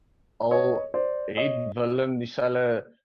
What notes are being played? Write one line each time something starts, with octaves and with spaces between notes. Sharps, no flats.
C#5 D#5
C5 D5
C#5 D#5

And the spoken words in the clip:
Al het Willem dieselfde